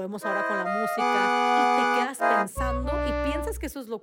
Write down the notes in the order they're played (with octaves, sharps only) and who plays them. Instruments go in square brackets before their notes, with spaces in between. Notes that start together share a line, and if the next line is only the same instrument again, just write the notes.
[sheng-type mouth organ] E4 C5 D#5
D#5 F5
B3 G#4 F#5 D6 F#6
A#3 E4 G#4 C5 D#5 F5
[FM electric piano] B1 [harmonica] C#5
[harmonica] D4